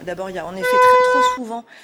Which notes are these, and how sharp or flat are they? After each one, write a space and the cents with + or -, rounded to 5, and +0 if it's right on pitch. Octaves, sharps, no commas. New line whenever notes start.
B4 +30